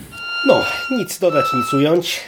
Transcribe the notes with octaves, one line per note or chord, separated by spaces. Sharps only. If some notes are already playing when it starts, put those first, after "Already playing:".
F6
E6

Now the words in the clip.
No, nic dodać, nic ująć.